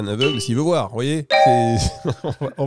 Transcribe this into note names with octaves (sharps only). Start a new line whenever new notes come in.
G4 F#7
C#5 D#5 G5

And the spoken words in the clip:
un aveugle s'il veut voir. Vous voyez, c'est on,